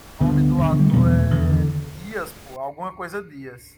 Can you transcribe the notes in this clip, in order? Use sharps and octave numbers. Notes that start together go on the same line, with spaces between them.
D2 D3 G3 B3
D2 D3
E3
G3
A3
E2 B2 G3 B3
G3 B3
E3 A3
E2 D3 E3
D3